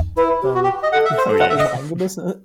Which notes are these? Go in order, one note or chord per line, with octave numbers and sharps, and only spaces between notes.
E4 B4
G4
F#4
G4
D#5
A4 F#5
E5
C5
A4
F#5
E5
D#5